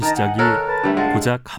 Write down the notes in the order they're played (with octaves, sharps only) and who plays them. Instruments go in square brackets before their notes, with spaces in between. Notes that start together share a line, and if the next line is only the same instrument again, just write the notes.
[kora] D#3 [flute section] D#5 A5 A#5
[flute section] F#5 G#5
[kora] A4 A#4 C#5 [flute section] A5 F6 F#6
[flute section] B4 A5
[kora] D3 G3 A3
[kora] G#3 [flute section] F4 F#5 A5